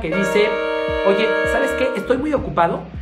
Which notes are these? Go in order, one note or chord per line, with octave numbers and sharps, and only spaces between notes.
D#4 A#4 C#5 D5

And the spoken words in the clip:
que dice, oye, ¿sabes qué? Estoy muy ocupado,